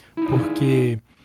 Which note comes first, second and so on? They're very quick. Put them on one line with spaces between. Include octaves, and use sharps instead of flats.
E4 D#4 D5 G4 G#4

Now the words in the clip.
Porque